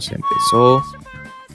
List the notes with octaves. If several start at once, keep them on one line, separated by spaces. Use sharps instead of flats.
C#6